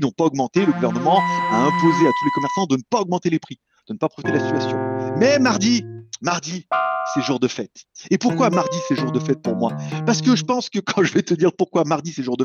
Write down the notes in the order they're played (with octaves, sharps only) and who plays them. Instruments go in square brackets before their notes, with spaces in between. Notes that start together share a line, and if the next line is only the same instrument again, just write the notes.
[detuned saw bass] F3
[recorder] B5
[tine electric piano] A2 F4 G#6 [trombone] C3
[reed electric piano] E5 F#5 C6 D6 D#6 F6
[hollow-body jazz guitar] E3
C5
D#3
F#2
D2
D#3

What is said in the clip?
n'ont pas augmenté. Le gouvernement a imposé à tous les commerçants de ne pas augmenter les prix, de ne pas profiter de la situation. Mais mardi, mardi, c'est jour de fête. Et pourquoi mardi c'est jour de fête pour moi? Parce que je pense que quand je vais te dire pourquoi mardi c'est jour de